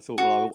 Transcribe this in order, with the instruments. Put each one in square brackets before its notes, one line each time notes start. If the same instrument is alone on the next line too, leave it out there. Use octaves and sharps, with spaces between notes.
[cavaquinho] F#4